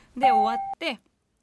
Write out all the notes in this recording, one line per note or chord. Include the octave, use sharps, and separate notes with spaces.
G5